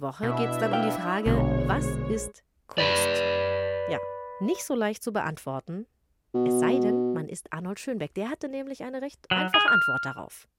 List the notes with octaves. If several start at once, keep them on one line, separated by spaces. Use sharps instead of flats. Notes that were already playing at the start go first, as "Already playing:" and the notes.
B2 D4 E4 E5
F5 G5
A#1 B2 D3 G#3 C#5
B4 D5
B2
F#3
G#4
F6